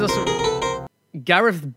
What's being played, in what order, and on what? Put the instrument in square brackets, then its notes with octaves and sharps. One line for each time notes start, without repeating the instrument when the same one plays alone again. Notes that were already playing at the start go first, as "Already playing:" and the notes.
Already playing: [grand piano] C#2 C3 F3
[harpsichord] A#4 C5
G#4 A#4
A#4
A4 B4
A#4 C5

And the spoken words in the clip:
dat ze... Gareth